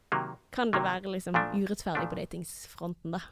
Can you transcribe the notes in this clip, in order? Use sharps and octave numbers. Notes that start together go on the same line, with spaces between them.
C3 D#3 F#3 A#3
C3 D#3 F#3 A#3
A#2 F3 A3 D4
A#2 F3 A3 D4